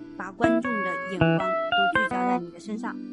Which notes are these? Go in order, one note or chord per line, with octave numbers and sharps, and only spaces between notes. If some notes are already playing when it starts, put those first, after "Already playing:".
E4
C#5
E3
E5
F5
C5
B3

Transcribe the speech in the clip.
把观众的眼光都聚焦在你的身上。